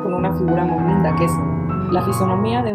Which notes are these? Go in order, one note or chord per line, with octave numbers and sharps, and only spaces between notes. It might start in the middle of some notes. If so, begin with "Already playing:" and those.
Already playing: D#3 F#3 B3 D#6
E2
D#3 F#5
G#5
E2
A#5
F#1 C#6
F#1
F#3 E6
D#6
A#2
C#6
A#3 A#5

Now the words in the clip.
con una figura muy linda, que es la fisonomía de